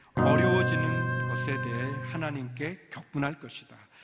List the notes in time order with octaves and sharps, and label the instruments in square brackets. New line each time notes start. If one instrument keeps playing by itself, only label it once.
[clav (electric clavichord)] G1 F#2 D#4 [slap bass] B2 [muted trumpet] C5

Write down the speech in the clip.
어려워지는 것에 대해 하나님께 격분할 것이다.